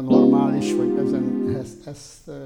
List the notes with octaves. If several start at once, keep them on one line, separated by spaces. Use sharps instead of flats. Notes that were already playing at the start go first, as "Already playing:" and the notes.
G#3 B3 C#4 D#4 F4 G4